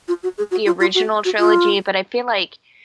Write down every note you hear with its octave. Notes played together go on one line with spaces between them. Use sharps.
F4
F#4
G#4
F#4
F4
F4
F#4
F#4
F4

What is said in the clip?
the original trilogy, but I feel like